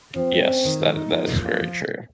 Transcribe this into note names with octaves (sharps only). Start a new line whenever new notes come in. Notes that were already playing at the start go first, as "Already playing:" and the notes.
F3 C4
A3
C#4
D#3
A3
D#4
F3
A#3
F4
F3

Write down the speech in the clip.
Yes, that that is very true.